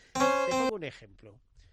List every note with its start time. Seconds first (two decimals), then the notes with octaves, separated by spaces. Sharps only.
0.15 C4
0.20 C#4 C5
0.51 C4